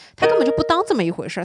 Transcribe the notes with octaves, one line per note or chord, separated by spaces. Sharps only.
A#4 D#5